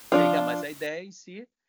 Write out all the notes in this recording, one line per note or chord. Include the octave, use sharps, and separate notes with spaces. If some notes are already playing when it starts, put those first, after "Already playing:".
F3 D4 F4